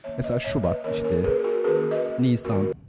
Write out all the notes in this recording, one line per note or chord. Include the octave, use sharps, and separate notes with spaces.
D#3 A#3 C#4 C#5 E5
B4 D#5
C#5 E5
B4 D#5
D#3 A#3 C#4 A#4 C#5
A#4 C#5
G#4 B4
F#4 A#4
D#3 A#3 C#4 G#4 B4
B4 D#5
D#3 A#3 C#4 F#4 A#4